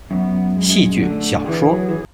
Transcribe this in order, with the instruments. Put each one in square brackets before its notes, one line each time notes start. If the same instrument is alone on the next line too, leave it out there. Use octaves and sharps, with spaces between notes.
[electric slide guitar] F#2 [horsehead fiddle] B3
[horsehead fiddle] G#3
[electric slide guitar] D3 [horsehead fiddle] A3
[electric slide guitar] E3 [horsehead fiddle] G#4
[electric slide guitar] F#3
E3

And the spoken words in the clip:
戏剧、小说，